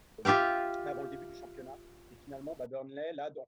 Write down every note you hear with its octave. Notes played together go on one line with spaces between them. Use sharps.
F4 G4 E5 F5 G5